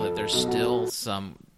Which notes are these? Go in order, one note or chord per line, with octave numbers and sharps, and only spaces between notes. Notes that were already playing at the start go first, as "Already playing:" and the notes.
Already playing: F2 F3 A4
A4
B1 B2
F#4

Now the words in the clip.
that there's still some